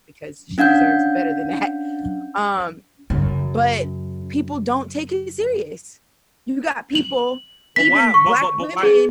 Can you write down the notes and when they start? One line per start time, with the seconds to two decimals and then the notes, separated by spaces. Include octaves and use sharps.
0.58 C#4 D4 F5 F#5 G6
3.10 F#2 C#3
6.95 F#7
7.76 B6
8.14 C#6
8.83 G#4